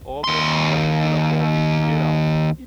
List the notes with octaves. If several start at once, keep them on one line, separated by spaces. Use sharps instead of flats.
D#2 C6